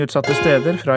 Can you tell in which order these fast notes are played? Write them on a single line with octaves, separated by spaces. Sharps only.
F5 G#4 F4